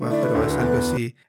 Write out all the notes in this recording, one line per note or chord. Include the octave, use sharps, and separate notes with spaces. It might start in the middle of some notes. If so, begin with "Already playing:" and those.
Already playing: D3 A3
E4 D5
B4
D2 A4
B4
E2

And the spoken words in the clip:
va, pero es algo así.